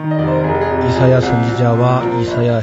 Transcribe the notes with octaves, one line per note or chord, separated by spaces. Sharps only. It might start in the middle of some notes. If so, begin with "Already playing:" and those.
Already playing: D#3
D#5
F1 D5
C5
A#4
F1 G#4
G4
G#4
F2
G4
F3 G#4
C2
C2
A#2
F3 A#4
G1